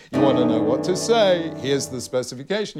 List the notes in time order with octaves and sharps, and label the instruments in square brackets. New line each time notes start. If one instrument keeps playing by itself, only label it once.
[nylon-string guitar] F#2 D#3 E3 [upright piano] A3 D4 [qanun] B3 D#4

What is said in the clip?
You want to know what to say. Here's the specification.